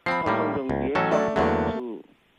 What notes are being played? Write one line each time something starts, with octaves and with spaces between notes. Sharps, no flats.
F3 C4 B5 C7
A2 G3 A#3
C#2
A1 F#3 C#4 A4
A3 D5
E2 D3 F#3 A3 A#3